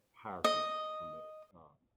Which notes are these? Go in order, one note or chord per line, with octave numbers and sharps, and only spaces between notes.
D#5